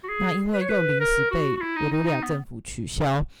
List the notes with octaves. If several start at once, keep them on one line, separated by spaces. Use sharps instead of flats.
F#4
G#4
B4
C#5
B4
A#4
F#4
F#4
E4
D#4
D#4
D#4
B3